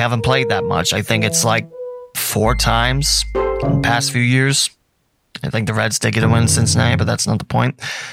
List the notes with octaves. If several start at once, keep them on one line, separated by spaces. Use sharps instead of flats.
A#4
E3
B4
G#1 C7
G4 A4 C5
C#3
F#2 C3 D#3